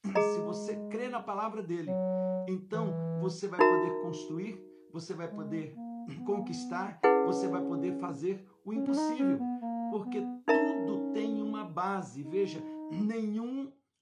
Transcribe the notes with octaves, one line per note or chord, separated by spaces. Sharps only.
G#3 G#4 D#5 A#5
F#3
E3
D#4 F#4 A#4 E5 A#5
G#3
A#3
B3
A#3
B3
C#4 E4 G#4 B4 F#5
C#4
C#4
D#4
C#4
B3
A#3
B3
C#4 D#4 A#4 E5 A#5
D#4